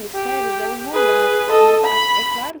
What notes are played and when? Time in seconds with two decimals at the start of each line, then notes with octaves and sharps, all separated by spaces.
0.15 G4
0.92 G#4 B4
1.50 A4 D#5
1.84 B5